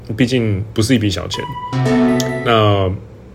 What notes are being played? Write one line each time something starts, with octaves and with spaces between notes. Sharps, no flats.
B5
C3 C4 F#4
B3 F#4 A4 E5 A6
B6
B6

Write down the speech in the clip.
毕竟不是一笔小钱，那。